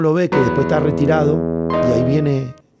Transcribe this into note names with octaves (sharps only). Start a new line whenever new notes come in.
E2 F#3 B3
D#4 C6